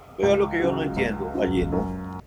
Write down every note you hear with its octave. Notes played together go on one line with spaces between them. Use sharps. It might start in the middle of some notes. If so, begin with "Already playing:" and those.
C#2
C#3 F#3
C#2
C#3 F#3
F#2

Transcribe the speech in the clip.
pero es lo que yo no entiendo allí, ¿no?